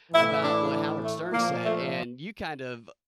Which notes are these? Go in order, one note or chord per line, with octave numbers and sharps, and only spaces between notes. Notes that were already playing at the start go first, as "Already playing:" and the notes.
A2 E3 E4
D4
A3
A#2 F3 A#3
A3